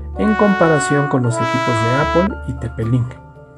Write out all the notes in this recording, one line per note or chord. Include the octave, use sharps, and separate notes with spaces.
F#4
E4